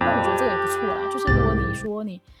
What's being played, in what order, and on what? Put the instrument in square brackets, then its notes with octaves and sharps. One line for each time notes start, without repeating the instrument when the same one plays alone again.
[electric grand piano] F2 [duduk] A#2
[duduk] G4
[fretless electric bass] C2 G#2 [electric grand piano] A6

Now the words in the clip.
那我觉得这个也不错啦。就是如果你说你